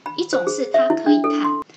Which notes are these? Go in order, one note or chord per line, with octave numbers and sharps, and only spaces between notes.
B5
C5
G#4
E5
E4
D4
A4
C6